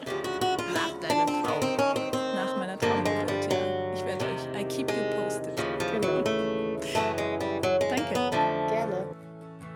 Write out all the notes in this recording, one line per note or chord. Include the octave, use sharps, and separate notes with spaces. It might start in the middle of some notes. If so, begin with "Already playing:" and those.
D2 C#3 F3 G4
F#4
F#4
F4
E4
D4
C4
D#2 D#3 B3
C4
C#4
C4
C4
G2 D3 F3 A#3
G#3
G3
F#3
E2 C3 D#3
G#3
D#2 C#3 E3 F3
F3
F#3
A3
F#2 C#3 E3 A3
G#3
G3
F#3
G#3
A#3
B3
F2 D3 F3 A3